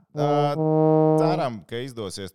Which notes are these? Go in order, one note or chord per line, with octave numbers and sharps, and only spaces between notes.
D3
D#3